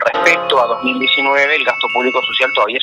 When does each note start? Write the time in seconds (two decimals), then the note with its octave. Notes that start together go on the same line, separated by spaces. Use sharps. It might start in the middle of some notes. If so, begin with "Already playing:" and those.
0.14 C#3 F3 G#3 E6
0.43 C#6
0.72 E6
1.01 C#7
1.46 E7
1.90 F7
2.12 E7
2.34 C#7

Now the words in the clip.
respecto a 2019 el gasto público social todavía